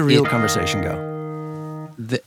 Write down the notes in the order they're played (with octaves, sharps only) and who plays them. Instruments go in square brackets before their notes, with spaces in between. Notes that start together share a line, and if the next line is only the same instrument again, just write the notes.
[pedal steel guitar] D#3 D#5 F5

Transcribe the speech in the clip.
it- real conversation go? th-